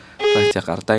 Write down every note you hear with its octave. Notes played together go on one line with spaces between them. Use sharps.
G#4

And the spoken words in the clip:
Transjakarta